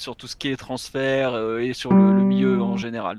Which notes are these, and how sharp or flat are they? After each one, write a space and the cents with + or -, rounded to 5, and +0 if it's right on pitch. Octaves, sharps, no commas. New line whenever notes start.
G3 -10